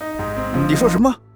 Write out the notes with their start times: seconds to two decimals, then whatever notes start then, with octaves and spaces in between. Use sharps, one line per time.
0.01 D#4
0.19 G#2
0.37 C4
0.54 F3
0.72 D#4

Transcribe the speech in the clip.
你说什么？